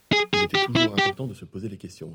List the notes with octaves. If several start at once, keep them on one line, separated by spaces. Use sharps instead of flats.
G#4
G#4
G4
E4
G4